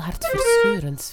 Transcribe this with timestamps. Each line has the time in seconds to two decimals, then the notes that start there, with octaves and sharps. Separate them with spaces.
0.24 E5
0.29 C5
0.34 G4
0.39 C5
0.44 A#4